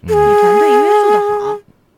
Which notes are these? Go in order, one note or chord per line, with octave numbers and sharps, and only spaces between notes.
A4
G#4